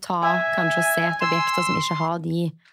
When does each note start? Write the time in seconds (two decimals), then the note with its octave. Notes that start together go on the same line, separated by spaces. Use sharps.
0.23 E5 G#5
1.21 C6 E6